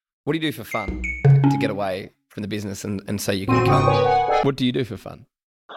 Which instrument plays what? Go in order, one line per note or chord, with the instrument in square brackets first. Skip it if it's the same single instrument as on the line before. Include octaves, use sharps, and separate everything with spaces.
[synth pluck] C7
B1
C#7
C#3
C#4
[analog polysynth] A1 A#2 C4 F#4 C6 D#7
G1 G#2 C#3 G5 C#6 D#6
A#4 B4 C#5 G#5
F#5 G#5
G#4 A4 D5 D#5 G5 G#5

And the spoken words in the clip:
what do you do for fun? Like, to get away from the business and, and so you can cope. What do you do for fun?